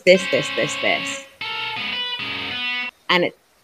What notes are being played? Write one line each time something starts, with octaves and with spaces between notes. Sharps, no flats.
C#4 C5
A4 A#4
G#3 B3
B4
F#2 G#3
B3